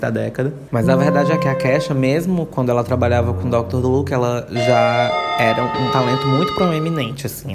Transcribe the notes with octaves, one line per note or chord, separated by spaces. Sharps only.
F3 C5
F#2
D#5 F5
F#3 A4 D#6
G#4